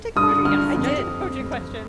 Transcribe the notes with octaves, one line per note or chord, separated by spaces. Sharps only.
G2 D#6
D3
G2 F6
D3
F2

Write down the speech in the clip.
take the poetry? Yes, I Jen did. took the poetry I question,